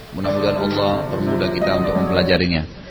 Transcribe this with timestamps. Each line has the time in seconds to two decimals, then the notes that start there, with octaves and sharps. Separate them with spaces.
0.24 D3 D5
0.41 D3
0.57 G3
0.75 D3
0.92 C3
1.10 F3
1.26 C3
1.44 C3
1.61 F#3 D#5
1.77 D3
1.84 D5
1.95 F#3
2.07 C#5
2.12 D3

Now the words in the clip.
Mudah-mudahan Allah permudah kita untuk mempelajarinya.